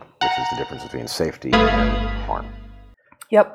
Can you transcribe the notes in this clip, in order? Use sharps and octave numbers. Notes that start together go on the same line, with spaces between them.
F#5 A#5
G1 A3 B4 F5 D#6 G#6